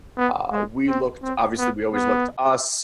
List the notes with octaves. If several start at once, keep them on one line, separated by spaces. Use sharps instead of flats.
B3
G#3
C4
C4
B3
B3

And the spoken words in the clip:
Uh, we looked, obviously, we always look to us.